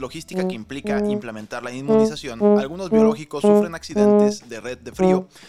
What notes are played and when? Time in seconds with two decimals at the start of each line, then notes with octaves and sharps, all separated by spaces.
0.34 F#3
0.85 G#3
1.89 A3
2.41 G#3
2.92 A3
3.44 G#3
3.96 G#3
5.00 F#3